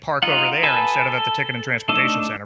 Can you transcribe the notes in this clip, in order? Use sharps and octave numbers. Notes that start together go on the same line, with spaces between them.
D#4 F4 F#5
A4 B4 G#5 A5
A4
A3 D4 D#4 A4